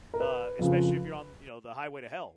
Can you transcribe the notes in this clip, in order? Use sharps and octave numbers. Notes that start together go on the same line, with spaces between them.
A#4
B4
F2 C#3 F3